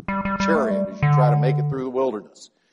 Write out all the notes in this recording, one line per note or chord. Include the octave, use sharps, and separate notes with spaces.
G3
G3
G3
A3
G3
D3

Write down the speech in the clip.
chariot as you try to make it through the wilderness.